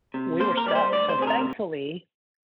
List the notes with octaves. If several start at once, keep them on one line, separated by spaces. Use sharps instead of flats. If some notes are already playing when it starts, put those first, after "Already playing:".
C3
A#3 C5
A#4
G3 D5
C5
D2 D5
C5
C3 G#4
A#4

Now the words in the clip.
we were stuck. So thankfully,